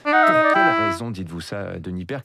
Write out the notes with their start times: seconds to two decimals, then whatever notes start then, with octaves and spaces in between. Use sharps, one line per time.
0.06 D4
0.12 D#4 F#5
0.23 E5
0.33 D#5
0.44 D5
0.54 E4 G5